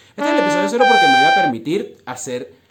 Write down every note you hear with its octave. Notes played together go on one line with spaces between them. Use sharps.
D4
G5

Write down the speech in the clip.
Este es el episodio cero porque me voy a permitir hacer